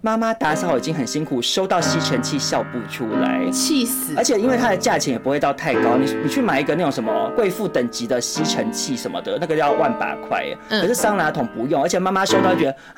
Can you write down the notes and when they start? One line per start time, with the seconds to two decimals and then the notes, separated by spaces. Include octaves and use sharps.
0.47 G3 C4 G4 C5 D#5
1.79 G2 D#3 G3 C4 D#4
3.10 C3 G3 C4 D#4
4.41 G2 D3 G3 A#3 D#4
5.73 A2 F#3 A3 C4
7.04 F#3 A3 D#4
8.35 G3 A#3 D4 G4
9.67 A3 D#4 A4 D5
10.98 G3 A#3 D#4 G4 C5
12.29 A2 G3 C4 G4 A#4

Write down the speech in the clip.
妈妈打扫已经很辛苦，收到吸尘器笑不出来，气死！而且因为它的价钱也不会到太高，你你去买一个那种什么贵妇等级的吸尘器什么的，那个要万把块，嗯，可是桑拿桶不用，而且妈妈收到觉得。